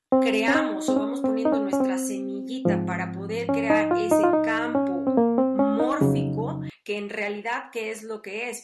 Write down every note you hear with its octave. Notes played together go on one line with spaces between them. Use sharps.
C4
C#4
D#4
C4
C#4
C4
D#4
C#4
C#4
C4
G#2 F3
C#4
D#4
F4
D#4
F4
D#4
C#4
C4
A#3
C4
C#4
D#4
F2 C#3 F#3